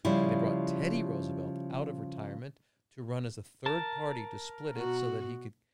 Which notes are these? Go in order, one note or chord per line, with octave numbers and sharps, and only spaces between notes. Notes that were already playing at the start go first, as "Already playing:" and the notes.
C#3 F3 G3 E4
A#4 A5
B2 F#4